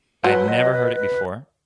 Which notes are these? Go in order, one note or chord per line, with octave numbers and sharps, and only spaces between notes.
F#3 B4
D#5
B4
B4